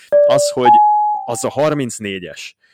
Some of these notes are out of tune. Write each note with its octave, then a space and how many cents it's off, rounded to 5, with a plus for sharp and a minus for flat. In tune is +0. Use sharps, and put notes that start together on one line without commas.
D5 -10
G#5 +20
G5 -5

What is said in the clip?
Az, hogy az a 34-es,